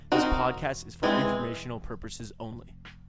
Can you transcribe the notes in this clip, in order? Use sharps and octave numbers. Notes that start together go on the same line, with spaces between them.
C4 D#4 F#4 A#4
E3 G#3 C4